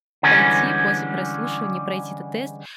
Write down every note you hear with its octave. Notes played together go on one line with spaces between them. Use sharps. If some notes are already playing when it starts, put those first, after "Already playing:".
D3 E3 G3 G#3 C#4